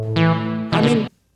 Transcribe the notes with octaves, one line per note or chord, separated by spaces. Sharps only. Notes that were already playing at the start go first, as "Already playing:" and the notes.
Already playing: A2
E3
B2 E3
D3